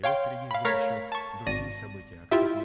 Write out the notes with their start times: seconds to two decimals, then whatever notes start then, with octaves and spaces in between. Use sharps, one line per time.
0.03 C#5 F5 G5 C6
0.51 F5 B5
0.65 A3 A#4 C#5 F5 A#5 B6
1.12 A5 C#6
1.47 G#1 D5 A#6 D#7
2.31 E4 F4 G4 E5